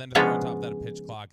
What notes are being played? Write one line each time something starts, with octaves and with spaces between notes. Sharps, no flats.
C#3 F3 G#3 B3 C#4 D4